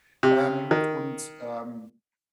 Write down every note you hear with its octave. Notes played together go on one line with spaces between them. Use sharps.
C3
D#3